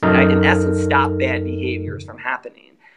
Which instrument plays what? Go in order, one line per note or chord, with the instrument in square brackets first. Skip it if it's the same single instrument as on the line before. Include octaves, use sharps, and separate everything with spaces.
[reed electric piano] F#2 D#4 A4 A#4 A#5 F6